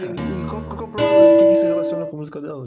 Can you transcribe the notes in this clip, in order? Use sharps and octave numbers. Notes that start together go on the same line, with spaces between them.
D#2
D4 E4